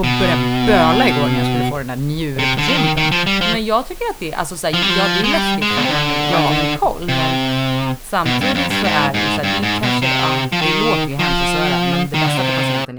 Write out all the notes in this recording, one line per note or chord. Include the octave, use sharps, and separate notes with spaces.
B2
C3
D3
F3
D#3
D#3
F3
G3
F3
F3
G3
F3
G#3
G3
G#3
G#2
B2
C3
D3
C3
B2
G2
F2
G2
G#2
G#2
G2
G#2
B2
C3
F3
D#3
F3
D#3
D3
C3